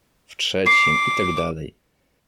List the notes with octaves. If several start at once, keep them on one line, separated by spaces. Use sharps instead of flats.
D6 C7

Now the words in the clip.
w trzecim i tak dalej.